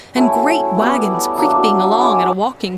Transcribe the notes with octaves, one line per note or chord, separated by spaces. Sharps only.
F#3 A3 C#4 E4
G3 B3 E4
F#3 A#3 D4
G#3 C#4 E4 D6